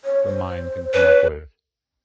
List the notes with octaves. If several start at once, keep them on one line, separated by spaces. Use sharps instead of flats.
C#5
C5
B4 C#5